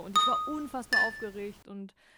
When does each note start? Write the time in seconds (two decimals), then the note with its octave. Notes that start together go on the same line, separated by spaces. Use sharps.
0.16 D#6
0.93 A6